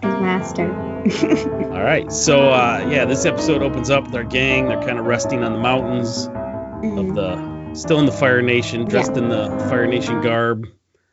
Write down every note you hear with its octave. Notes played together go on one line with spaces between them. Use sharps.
C3 A#3
G1
F2
G1 G#3
C3
G1
G#3
D#3 A3
D2
C3
D2
D#3
D2
C3 B3
G1 A#3
G#3
F2
G1 B3
C3 C4
C#4
G1 D4
C#2 D#4
C#2
B2
B2
C#2
C#2
A#1 D4
A#1
A#2
A#2 C#4
A#1
A#1
C2
C2
B2
B2
C2
C2
D#2
D#2
D#3
D#3 D#4
D#2
D#2
E3 D4
G#1
G#2
G#1
E3
G#1
D3 C4
G#1
C4
G2
G#1 C4
B3
D3 C4
G#1
D#3 A#3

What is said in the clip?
Master. all right. So uh, yeah, this episode opens up with our gang. They're kind of resting on the mountains of Mhm. the still in the Fire Nation, dressed in the Fire Nation garb,